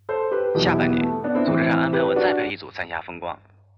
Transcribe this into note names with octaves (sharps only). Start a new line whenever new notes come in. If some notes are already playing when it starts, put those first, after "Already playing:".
A4 C5
G4 B4
E2 B2 F#3 E4 G4
E4 G4
B3
B3
A3
B3 D4
C4 E4
A2 E3
G4 B4
D4 F#4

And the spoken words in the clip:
下半年组织上安排我再拍一组三峡风光。